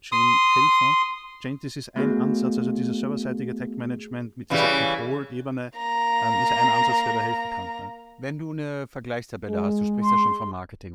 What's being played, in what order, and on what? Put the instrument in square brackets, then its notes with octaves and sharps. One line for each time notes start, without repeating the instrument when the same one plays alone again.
[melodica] C6 D#6
[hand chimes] A3 B3 F#4 G#4
[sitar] C#3 E3 G3
[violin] A#3 A#5
[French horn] G#3
[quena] C6